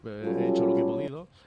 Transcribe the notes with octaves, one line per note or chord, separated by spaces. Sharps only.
F#3 G3 C#4 F4 A4